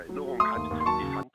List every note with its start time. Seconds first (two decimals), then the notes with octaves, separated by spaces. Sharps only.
0.09 F#3
0.25 F#3
0.40 A3 C6 D#6
0.55 D#2
0.71 D#2
0.80 C6
0.86 F#3 A5 C#6
1.01 C#3